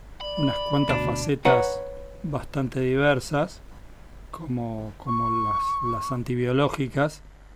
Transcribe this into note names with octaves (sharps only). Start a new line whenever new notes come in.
D5 B5
D2 B2 D4
B4 C#5 F#5 A#5
C#6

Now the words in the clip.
unas cuantas facetas bastante diversas, como, como las, las antibiológicas,